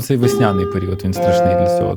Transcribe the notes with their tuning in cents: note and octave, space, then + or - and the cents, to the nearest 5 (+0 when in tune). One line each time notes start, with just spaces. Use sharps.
G4 +45
F3 -5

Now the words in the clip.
цей весняний період він страшний для цього.